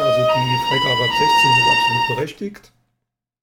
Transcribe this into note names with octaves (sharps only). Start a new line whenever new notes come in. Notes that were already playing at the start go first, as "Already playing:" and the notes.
Already playing: D#5
A#5
B5
A#5